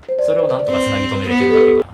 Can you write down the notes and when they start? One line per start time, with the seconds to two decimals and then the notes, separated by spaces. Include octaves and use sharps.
0.09 C5
0.19 D5
0.29 D5
0.39 C5
0.49 B4
0.59 D5
0.69 C4 C5
0.84 C5
1.00 C5
1.15 B4
1.30 B3 B4
1.41 G4
1.51 A4
1.61 B4